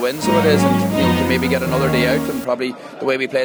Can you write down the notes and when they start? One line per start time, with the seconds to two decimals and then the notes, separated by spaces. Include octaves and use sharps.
0.21 G#1 G#2 F#3 A#3 D#4
0.56 C#4
0.91 F2 F3 B3 D#4
1.61 D#2 D#3 A#3 C#4